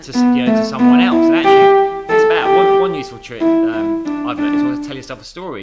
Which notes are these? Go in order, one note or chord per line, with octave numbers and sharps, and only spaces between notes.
B3
A3
B3
E4
G4
A4
G4
E4
E4
D4
D4